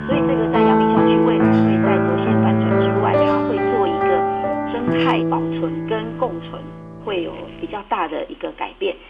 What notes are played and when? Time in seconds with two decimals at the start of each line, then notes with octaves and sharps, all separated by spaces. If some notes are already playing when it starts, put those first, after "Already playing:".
Already playing: D2
0.11 E3
0.54 A3
0.97 E3
1.40 A2
1.84 G3
2.27 A2
2.71 G3
3.14 D4
3.57 G4
4.01 G4
4.44 D4
4.87 E3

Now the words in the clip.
所以这个在阳明校区未来会在轴线翻转之外，它会做一个生态保存跟共存。会有比较大的一个改变。